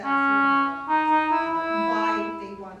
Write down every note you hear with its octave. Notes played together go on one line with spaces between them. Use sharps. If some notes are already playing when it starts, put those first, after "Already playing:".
C#4
D#4
D#4
E4
E4